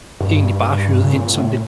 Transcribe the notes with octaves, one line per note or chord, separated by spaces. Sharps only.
G2
C#3
A#2
A2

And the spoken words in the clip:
egentlig bare hyret ind sådan lidt